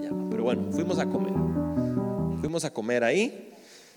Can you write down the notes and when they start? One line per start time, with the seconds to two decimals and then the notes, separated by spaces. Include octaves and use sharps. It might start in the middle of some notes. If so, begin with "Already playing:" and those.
Already playing: D4
0.11 F#3
0.31 A3
0.52 G2
0.73 D4
0.93 F#3
1.14 G3
1.35 E2
1.55 D4
1.76 B2
1.97 G3
2.18 E2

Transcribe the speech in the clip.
llama. Pero bueno, fuimos a comer. Fuimos a comer ahí